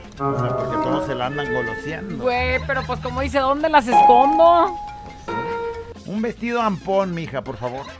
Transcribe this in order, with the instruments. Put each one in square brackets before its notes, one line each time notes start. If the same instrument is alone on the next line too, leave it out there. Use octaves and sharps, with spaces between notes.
[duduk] C#3
B2
C3
D#4
F#3
[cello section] A4
[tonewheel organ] D#2
[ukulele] G#5
A#4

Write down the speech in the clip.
O sea, porque todos se la andan goloseando. Güey, pero pues como dice, ¿dónde las escondo? Sí. Un vestido ampón, mija, por favor.